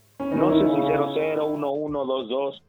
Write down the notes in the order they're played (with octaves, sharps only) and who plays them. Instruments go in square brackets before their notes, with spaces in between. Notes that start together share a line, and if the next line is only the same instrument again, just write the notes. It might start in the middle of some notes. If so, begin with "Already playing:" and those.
[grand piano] C#4
[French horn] D#3 [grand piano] B3 D#4
[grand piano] C#4 E4
[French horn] C#3